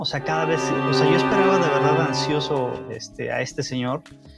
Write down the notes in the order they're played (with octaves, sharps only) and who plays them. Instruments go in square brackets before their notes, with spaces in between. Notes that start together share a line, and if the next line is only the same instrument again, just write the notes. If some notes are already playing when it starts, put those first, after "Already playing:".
[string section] C#3 C4 F#4 G4 D#5 A5